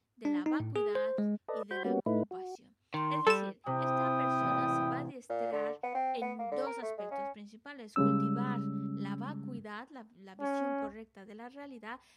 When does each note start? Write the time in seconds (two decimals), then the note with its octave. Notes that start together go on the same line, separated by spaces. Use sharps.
0.25 D4
0.46 D#4
0.60 A2
0.76 G#4
0.95 C5
1.18 G#3
1.48 A4 B4 D5 D#5
1.71 F#4 C5 B5 G6
1.85 G3 A#3 B3 C#4 F#4
2.06 A2 A3 D#4 E4 B4
2.31 F#4
2.94 D#3 C6
3.27 G3 A4 E7
3.66 C3 E4 G5 D#6
4.40 E1 A1
5.29 A#2
5.52 D3
5.83 B3
5.94 C4
6.21 B3
6.39 A#3
6.51 D3
6.66 A#4
6.82 A3
6.98 G#3
7.11 C#4
7.96 C#3 G3 G#3 C#4 E6
10.41 C#4